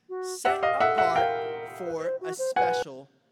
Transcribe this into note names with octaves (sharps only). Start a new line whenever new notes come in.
F#4
G4 E5 F#5
D#5 F5
A4 E5 F#5
E5 F#5
A#4 F5 G5
B4
B4
C5
F#4
C5
B4 F#5 G#5